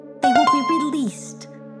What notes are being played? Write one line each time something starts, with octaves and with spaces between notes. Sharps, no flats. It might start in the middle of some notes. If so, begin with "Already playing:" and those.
F#5
F5
C6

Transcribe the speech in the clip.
they will be released.